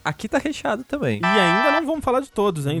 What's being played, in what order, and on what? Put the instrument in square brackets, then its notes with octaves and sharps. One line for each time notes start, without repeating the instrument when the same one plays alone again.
[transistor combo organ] E5 G5 A5 B5 D6